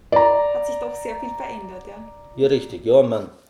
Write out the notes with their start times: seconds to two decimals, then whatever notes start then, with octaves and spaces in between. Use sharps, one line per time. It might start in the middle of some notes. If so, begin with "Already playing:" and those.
0.12 D5 A#5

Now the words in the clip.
Hat sich doch sehr viel verändert, ja? Ja, richtig. Ja, Mann.